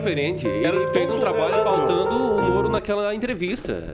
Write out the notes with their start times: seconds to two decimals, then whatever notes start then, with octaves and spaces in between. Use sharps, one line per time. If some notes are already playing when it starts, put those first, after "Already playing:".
Already playing: G2 D#3 A3 D5
0.45 C5
0.76 C5
1.09 A4
1.30 A#4
1.53 A4
1.69 G4
1.74 A4
2.06 A#4
2.38 D2 C3 G3 C4 F4 A#4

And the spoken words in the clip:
diferente. Ele Era fez um trabalho pautando o Moro naquela entrevista.